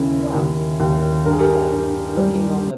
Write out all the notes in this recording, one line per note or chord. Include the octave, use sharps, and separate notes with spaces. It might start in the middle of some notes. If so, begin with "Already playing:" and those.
Already playing: D#2 C#3 E4
D#2
D#2
G2 A#4
G#4
G4 A#4
G2
G3